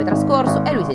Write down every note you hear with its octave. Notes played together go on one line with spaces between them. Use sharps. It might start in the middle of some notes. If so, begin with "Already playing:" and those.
Already playing: G#2
G#1
G#1